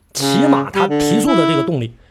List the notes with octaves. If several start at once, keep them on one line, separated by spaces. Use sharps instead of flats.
C#3
G3
D3
E4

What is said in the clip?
起码它提速的这个动力，